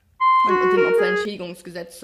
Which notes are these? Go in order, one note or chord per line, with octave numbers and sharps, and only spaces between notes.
C6
F#4
A#4
G#4